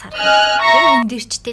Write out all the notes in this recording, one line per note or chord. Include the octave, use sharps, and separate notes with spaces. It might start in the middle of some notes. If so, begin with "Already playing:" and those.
D#5 G#5 F6 F#6
E5 A#5 C#6 A#6